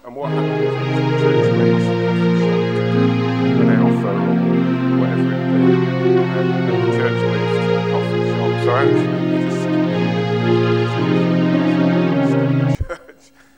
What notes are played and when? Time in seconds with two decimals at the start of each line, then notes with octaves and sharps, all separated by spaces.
0.21 C3 D#3 G#4
0.75 A#4
1.28 A#2 F3
2.35 A#2 F3 G#4
2.89 C4
3.43 C3 F3 A#3
3.96 A#3
4.50 C3 F3 C4
5.57 C3 F3 F#4
6.65 A#2 F3 A#4
7.19 G#4
7.72 A#2 F3 G#4
8.25 F4
8.79 C3 F3 D#4
9.86 A#2 F3 G#4
10.40 F4
10.94 C3 F3 D#4
11.47 C#4
12.01 C3 D#3